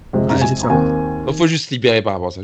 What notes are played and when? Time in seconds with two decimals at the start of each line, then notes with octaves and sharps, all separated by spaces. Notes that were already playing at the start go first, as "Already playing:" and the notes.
0.13 F2 C3 G#3
0.29 A#5
0.41 G#5
0.63 A#5
0.70 D#2 D#3 C4 G#5
1.28 D#3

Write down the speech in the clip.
c'est ça. Donc faut juste se libérer par rapport à ça.